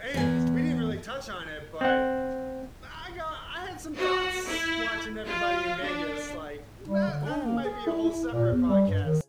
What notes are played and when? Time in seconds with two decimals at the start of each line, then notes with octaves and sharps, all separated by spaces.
0.14 E2 G#5
1.81 C4 F#5
3.97 F#4
4.45 E4
5.27 F4
5.82 D4
6.88 G3
7.07 D3
7.29 D4
7.45 A#3
7.65 G#4
7.86 E4
8.05 E4
8.32 A#2
8.51 E2
8.69 G3
8.87 G2
9.04 D#3